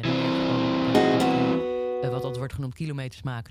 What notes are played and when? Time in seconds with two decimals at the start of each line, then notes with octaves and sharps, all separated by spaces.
0.05 E3 C4
0.95 D#4 F#4 G#4
1.20 B3 F#4